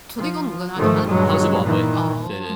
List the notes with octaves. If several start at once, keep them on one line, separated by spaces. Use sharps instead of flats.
F3
G#2 D#3 F3 A3
G2 A#2 F#3 G#3
A#2 D#3 E3